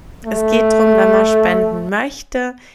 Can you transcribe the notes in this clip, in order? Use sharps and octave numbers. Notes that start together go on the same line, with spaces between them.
A3